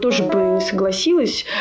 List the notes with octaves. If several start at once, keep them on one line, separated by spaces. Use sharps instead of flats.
C#4
F#3
E4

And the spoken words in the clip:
тоже бы не согласилась.